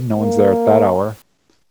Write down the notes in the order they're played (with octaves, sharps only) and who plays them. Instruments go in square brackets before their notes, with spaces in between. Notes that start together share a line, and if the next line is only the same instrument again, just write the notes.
[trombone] A#3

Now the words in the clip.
No one's there at that hour.